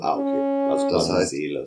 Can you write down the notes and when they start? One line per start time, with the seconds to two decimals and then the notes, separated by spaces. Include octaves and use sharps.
0.16 C#4
0.93 E2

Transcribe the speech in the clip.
Ah, okay. Also das heißt Seele.